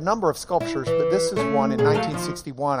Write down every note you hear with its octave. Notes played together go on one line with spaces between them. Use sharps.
E4
E3
A3 C#4
A#2 G#4
F#3 A3 F5
D#2 F3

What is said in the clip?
number of sculptures, but this is one in 1961,